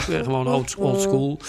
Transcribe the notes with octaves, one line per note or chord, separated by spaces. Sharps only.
A#3
B3
G3